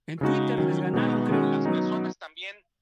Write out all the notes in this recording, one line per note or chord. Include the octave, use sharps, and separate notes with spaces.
C#3 G#3 D#4 F#4
D#3 F#3 C#4
B2 G#3 B3 D#4 F#4
D#3 G#3 C#4 F#4
F#3 B3 D#4